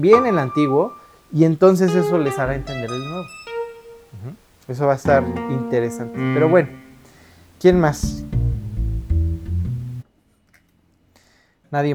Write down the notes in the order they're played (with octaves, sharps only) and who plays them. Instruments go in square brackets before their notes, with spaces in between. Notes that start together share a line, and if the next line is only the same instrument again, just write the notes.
[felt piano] D6
[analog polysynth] G#4
G4
G1
E5
D#6
E7
A#4
[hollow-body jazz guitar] F2 B2 A#3
A#3
[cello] C3
[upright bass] D4
D3
A#1
G#2
A1
E2
F2
B2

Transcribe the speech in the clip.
bien el Antiguo y entonces eso les hará entender el Nuevo. Eso va a estar interesante. Pero bueno, ¿quién más? ¿Nadie